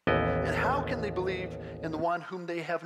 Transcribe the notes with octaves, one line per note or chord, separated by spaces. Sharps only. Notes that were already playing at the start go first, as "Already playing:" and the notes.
A1 D#2 B3 E4 D#5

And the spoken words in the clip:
And how can they believe in the one whom they have